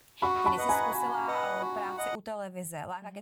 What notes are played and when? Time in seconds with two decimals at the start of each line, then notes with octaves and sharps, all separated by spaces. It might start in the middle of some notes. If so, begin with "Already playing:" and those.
0.22 F#4 B5 C#6
0.46 A5 B5
0.57 B4 D#5 F#5
0.69 G#5 A#5
0.93 F#4
1.27 B4 D#5 F#5
1.61 F#4
1.97 D#5 F#5